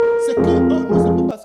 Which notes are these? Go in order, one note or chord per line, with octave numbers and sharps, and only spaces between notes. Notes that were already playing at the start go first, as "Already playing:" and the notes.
Already playing: A#4
F2 F3 G#3
F2 F3 G#3